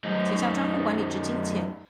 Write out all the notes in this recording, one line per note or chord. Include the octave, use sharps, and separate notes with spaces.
F#2 D#4